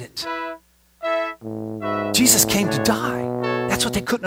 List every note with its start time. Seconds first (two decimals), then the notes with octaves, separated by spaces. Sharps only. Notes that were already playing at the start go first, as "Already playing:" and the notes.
0.23 E4 B4 E5
1.02 E4 A4 E5
1.42 A2
1.81 G#2 F#4 B4 E5
2.20 A2
2.60 A2 G#3 D4 F#4 C#5
3.00 B2
3.39 F#4 A4 C#5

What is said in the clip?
it. Jesus came to die. That's what they couldn't